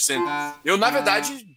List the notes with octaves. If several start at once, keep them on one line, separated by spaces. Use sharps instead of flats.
F3
D3
D3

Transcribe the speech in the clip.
centro. Eu, na verdade,